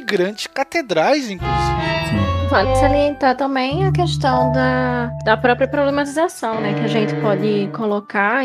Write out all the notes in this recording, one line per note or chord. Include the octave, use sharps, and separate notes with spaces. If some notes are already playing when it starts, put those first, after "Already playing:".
C2 C3 D#3 F4 G#4
D1 D#3 F3 E4 A#5
F2 A#3 C#4 C#5
G1 C4 G5
D#2 D3
D#2 D3 E5 A5
D3 D#3